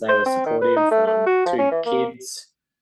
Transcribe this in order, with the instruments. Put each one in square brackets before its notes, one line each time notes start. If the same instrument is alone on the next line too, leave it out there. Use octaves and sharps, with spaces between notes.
[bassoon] C5
C4
D#3
B4
D#4
A3
A3
F#4
F3
C#4
E3
A#3